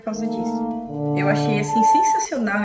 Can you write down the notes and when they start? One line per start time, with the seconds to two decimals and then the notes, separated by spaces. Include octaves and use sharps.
0.10 D#3 A3 A#3
0.87 A#2 D3
1.65 A5